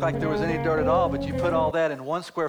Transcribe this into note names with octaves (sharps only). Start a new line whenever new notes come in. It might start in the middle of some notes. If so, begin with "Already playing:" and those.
Already playing: C#3
A#3
G#3
C#2
A#3
F1 C4
C#4
F1
C4
C#4
C4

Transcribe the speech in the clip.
like there was any dirt at all, but you put all that in one square